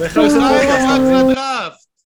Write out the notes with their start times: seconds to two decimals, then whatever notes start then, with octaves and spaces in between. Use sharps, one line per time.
0.16 D#4
0.23 D4
0.35 C#4
0.48 C4
0.61 C#4
0.73 C4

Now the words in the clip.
וחיימוב רץ? לדראפט.